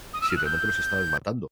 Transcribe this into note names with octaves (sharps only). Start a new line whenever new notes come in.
D#6
E6
F6
F#6
G6